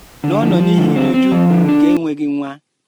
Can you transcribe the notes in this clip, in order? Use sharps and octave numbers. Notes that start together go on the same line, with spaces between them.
D3
F3
F3
D3
C4
C4
F3
D3
D4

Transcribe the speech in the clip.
na ọ nọ n'ihe iri uju nke enweghị nwa.